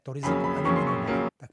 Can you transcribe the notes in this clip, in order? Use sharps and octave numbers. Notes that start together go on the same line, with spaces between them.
F2 C#3 F#3 A#3 B5
B5
F2 C#3 F#3 A#3 C#6
C6
C#6
C#3 F#3 A#3